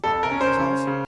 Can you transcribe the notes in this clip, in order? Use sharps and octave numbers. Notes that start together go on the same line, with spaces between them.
F2 A4
A#4
C#4
C5
C#3
C#3